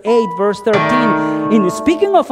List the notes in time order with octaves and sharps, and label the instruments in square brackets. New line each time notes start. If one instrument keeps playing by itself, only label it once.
[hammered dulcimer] B5
[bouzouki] D#3 D5 [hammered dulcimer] A3